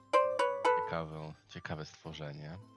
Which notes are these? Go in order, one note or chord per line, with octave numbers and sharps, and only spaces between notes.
C5 D5
B4 C#5
A4 B4